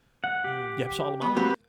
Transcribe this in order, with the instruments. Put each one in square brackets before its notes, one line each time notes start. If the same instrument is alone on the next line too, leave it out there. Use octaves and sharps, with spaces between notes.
[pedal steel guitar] F#5
G4
[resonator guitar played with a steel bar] B3
[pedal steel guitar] A#3 C4 F#4 [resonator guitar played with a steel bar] G4 B4